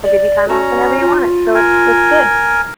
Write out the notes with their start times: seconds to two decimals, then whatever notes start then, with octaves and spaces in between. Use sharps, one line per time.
0.04 D5
0.49 C#4 F#4 A#5
0.99 F4
1.55 A#4 G#5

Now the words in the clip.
will give you time off whenever you want it, so it's it's good.